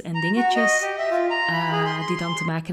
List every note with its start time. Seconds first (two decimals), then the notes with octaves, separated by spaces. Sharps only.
0.15 A#5
0.37 F#4
0.56 D#5
0.82 G4
0.99 E5
1.11 F4
1.30 A#5
1.53 B5
1.72 G#4
1.86 C6
2.01 C6
2.16 C6